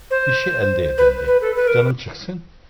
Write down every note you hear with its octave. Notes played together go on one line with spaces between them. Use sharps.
C5
B4
B4
A4
B4
A#4